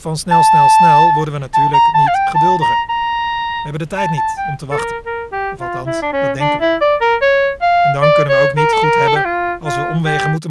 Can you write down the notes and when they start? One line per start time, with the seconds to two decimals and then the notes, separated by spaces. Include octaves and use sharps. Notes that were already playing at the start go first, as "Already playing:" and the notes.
0.32 A5
1.54 A5
1.74 A#5
1.95 A5
2.08 F5
2.15 G5
2.35 A5
2.62 A#5
2.89 A#5
3.97 A5
4.17 A5
4.38 G5
4.71 A4
4.79 A#4
5.06 A#4
5.33 G4
5.60 F4
5.86 E4
6.02 D4
6.13 C#4
6.41 D4
6.61 E4
6.81 D5
7.01 A#4
7.22 C#5
7.62 F5
8.02 D5
8.29 C#5
8.57 A#4
8.73 A4
8.84 A#4
9.07 A4
9.16 G4
9.25 F4
9.65 F4
10.06 G4